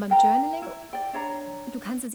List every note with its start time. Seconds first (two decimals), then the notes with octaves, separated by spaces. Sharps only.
0.10 A#4 G5 A#5
0.62 E4
0.93 D5 G5
1.13 D4 C#5 A#5